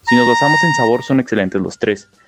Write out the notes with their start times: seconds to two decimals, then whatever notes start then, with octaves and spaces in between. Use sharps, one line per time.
0.08 A#5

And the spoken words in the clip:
Si nos basamos en sabor son excelentes los tres.